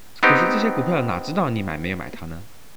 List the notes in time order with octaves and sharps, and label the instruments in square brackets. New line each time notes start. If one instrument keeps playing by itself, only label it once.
[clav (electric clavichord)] B3 C4 D#4 G4